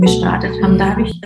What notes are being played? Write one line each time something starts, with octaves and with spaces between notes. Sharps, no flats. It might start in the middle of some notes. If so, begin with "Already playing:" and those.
B4
C#2 B2 F#3 A3 F#4 A4
C#2 B2 F#3 A3